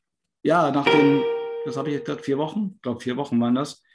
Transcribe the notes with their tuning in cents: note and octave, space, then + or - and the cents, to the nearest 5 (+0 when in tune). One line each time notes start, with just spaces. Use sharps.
G4 +0 A#4 +0